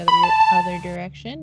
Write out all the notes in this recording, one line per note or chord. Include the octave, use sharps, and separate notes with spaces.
B5
A5
A5